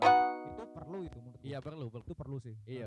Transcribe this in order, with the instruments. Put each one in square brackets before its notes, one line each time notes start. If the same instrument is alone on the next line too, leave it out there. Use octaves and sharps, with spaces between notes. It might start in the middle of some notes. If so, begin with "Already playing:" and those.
[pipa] B3 D#4 F#4 F#5